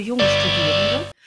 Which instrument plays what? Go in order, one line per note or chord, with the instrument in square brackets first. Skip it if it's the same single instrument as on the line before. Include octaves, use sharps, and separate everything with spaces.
[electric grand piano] G1 D5 [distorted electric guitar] G3 E4